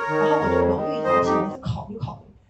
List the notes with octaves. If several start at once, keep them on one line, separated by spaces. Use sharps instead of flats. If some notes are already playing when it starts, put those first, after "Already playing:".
Already playing: A#4 C#5
D#3
F2
D#3
F2 C5 D#5
D#4 G4
D#3